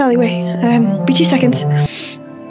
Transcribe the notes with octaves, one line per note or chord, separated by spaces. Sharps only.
F3
F3
D#3
G3
F3
F3
D3
C3
D3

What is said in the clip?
alleyway. Um, be two seconds.